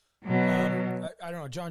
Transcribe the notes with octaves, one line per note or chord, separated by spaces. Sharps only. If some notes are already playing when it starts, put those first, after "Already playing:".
B2 F#3